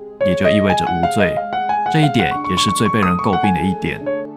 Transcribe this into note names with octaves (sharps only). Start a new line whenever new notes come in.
C#5
D#5
G#5
F#5
F5
D#5
F5
F#5
G#5
F#5
F5
F#5
C#6
C#6
C#6
C#6
C#6
D#6
C#6
F#5
G#5
C#5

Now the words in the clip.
也就意味着无罪。这一点也是最被人诟病的一点。